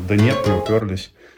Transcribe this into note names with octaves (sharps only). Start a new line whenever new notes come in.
A2 A3
C3 C#5
D#2 G#4
E5